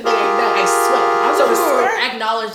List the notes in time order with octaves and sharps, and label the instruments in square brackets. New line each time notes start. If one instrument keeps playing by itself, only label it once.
[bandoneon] F4 G4 G#4 A#4